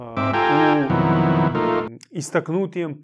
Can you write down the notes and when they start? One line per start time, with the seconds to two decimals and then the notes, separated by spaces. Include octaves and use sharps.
0.17 G#2 C4 E5 D6
0.34 F4 G4 A4 G5 G#5 A#5
0.90 F2 B2 D#3 F#3 E4
1.55 A3 A#3 D#4 F4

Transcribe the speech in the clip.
u istaknutijem